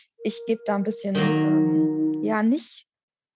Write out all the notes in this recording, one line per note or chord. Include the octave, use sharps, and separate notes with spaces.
A#4
D#3 F#3 A#3 D#4